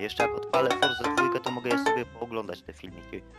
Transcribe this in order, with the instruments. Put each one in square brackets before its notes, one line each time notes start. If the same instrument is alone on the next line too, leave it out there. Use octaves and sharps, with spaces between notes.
[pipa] G#4
E3
F#4
F#5
D3
F4
A#5
C#4
A4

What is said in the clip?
Jeszcze jak odpalę Forza 2, to mogę je sobie pooglądać, te filmiki.